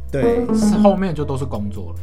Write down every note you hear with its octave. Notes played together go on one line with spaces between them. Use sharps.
A#3
B3
A3
G#3
G#3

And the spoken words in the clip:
对，是后面就都是工作了。